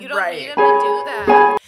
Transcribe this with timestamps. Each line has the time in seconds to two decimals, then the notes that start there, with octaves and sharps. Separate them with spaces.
0.57 G#4 C#5 G#5 B5
1.27 G#4 C#5 G#5 B5